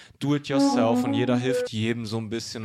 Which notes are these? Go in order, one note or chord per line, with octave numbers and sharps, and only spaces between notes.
C#4
B3
B3
C#4
B3
B4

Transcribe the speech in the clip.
do it yourself und jeder hilft jedem so ein bisschen.